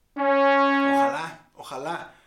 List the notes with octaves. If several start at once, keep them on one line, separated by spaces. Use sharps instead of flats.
C#4